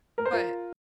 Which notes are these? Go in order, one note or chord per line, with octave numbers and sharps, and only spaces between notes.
A#4
C5
F4 A#4